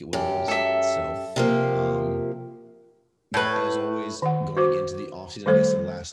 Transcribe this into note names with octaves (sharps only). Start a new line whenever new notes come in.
F#2 G4
A4 E5
C3 F3 A#3
A2 B4
D#3 F#5
F#4 C5 D6
D#3 G3 A3 A4 C5